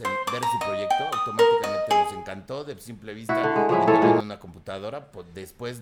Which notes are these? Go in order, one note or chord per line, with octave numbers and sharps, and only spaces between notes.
C5
D6
A#5
D#5
G5
D#6
A#4
D#5
G#4
E4 F#4
D3
G#3
F3 F#3 G#3 E4
E3 A4 C#5
A#2 G#3 A#3